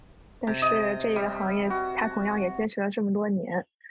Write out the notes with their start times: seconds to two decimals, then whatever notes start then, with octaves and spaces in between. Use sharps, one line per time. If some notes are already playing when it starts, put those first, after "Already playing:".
0.47 C3
0.62 D#5
1.16 G3
1.70 F#4